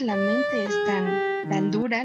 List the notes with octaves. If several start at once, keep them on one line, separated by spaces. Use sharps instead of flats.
D5
G#4
G4
D#3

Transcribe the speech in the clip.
la mente es tan, tan dura,